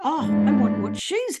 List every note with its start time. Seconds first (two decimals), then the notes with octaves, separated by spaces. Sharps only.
0.20 G#2 E3 A3 D4